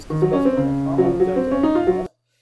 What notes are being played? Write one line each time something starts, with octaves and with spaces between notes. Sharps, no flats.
D#3
F#3
C#4
C4
C#3
F#3
F3
F#3
C4
C#4
D#4
F4
F#3